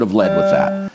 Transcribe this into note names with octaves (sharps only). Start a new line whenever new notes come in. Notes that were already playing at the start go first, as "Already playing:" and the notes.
G3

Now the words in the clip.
have led with that.